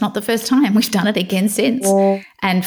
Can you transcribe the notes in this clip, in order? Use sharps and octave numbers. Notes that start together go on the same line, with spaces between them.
G3